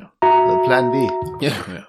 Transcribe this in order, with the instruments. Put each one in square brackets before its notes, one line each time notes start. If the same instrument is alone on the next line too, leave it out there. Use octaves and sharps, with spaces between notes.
[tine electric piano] F#4 E5 A#5